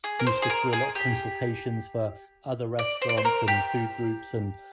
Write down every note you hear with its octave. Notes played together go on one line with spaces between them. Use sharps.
G#4
A#4
C5
G#4
A#4
G#4
G4
D5
C5
D5
C5
A#4
G4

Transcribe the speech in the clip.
used to do a lot of consultations for other restaurants and food groups and